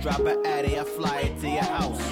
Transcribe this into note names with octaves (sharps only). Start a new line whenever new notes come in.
G#4